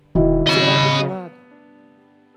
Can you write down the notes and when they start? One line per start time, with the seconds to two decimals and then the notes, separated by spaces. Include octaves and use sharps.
0.15 E1 D#3 E4 F#4
0.47 C#3 D#5 B5